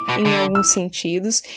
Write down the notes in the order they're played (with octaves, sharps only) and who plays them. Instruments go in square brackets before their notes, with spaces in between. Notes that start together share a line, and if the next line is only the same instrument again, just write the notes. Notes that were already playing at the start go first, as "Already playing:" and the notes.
Already playing: [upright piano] D6
[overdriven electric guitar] B2
D3
[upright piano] E6